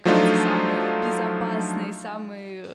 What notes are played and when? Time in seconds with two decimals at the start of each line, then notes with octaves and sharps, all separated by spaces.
0.05 F3 F#3 A3 D4 D#4 F4